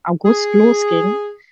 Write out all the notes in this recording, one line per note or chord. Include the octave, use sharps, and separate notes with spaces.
G#4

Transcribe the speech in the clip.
August losging,